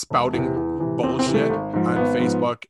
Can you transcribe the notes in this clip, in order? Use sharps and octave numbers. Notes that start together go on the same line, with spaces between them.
E1
E2
C3
E2
C3 E3
E2 C4
C4
C3 E3
A3
G#1
G#2 F3
G#1 B3
G#2 F3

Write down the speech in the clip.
spouting bullshit on Facebook,